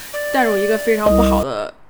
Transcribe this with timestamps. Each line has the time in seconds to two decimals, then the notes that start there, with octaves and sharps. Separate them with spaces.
0.13 D5
1.06 C2 D#5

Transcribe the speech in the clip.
带入一个非常不好的